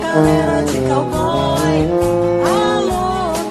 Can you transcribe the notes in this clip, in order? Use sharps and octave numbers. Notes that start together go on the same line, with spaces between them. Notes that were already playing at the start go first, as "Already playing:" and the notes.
D#3
D3
C3
B2
C#3
D#3
F3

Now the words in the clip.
galera de cowboy. Alô,